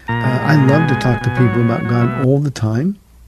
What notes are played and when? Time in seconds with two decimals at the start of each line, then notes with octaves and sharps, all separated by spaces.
0.08 A#2 A#5
0.24 G#3
0.40 A#2
0.56 G#3
0.68 A#5
0.73 B2 G#5
0.89 G#3
1.04 B2
1.21 B2
1.37 F#3 C#5
1.53 B2
1.69 F#3
1.85 F#3
2.01 B2 E5